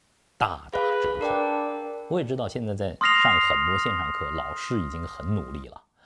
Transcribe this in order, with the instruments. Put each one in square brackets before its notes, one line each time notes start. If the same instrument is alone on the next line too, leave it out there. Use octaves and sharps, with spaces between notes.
[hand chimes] G#4 F5 [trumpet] B4
[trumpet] D4 [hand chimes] A#4 D5 G5
[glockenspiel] C6 D#6 F6 A#6 C7 F7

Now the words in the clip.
大打折扣。我也知道现在在上很多线上课，老师已经很努力了。